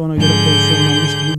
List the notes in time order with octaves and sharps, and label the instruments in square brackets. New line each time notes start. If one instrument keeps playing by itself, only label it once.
[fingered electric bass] G#2 F3 [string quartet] D3 G#4 G6